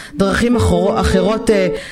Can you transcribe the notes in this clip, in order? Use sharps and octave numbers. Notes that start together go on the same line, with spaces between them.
D4
C4
A#3
A3
G3 A4
A3
A4
A#3
A4
A#4
C4
D4 A4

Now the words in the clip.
דרכים אחרו- אחרות אה,